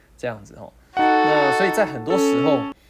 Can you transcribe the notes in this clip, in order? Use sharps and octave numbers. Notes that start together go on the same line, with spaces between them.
D#4 F#4 A4 F#5
C#4 A4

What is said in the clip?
这样子哦，那所以在很多时候，